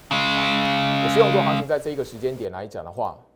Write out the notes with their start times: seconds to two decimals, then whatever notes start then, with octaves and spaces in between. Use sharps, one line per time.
0.11 C#3 G#3